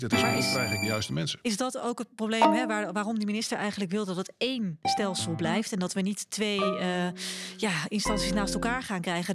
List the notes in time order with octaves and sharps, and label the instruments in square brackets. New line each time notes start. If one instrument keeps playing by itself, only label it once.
[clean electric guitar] G2 E5 [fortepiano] B2 G4 [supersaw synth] D7
[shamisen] D#4 E5 A#5
[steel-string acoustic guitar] G5
A3
A2
A3
[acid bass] F#3 [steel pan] D#5 D6
[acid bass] F1 [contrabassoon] F2 [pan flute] C5 [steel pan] B5 C6